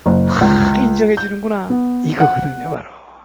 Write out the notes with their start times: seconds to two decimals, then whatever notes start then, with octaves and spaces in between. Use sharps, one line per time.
0.06 F#1
0.41 C#2
1.17 G6
1.70 B3
2.20 F#5